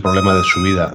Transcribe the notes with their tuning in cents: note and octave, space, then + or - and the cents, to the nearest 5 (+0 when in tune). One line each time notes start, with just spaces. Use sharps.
D#6 +15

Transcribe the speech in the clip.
problema de su vida,